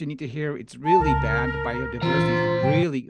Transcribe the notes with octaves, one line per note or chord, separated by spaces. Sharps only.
A5
C#2 A#4
E3 C#4 F4 C5 A#5
A2 C#3 F#3 G5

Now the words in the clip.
you need to hear it's really bad. The biodiversity is really